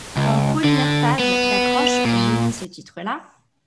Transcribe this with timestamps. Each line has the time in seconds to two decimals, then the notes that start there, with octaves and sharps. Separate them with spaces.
0.17 C#2
0.64 D3
1.19 B3
2.05 A#2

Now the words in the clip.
En première page d'accroche, j'ai mis ce titre-là,